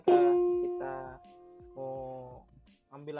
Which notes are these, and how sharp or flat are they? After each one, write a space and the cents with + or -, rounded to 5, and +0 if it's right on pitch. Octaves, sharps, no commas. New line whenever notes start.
F4 +25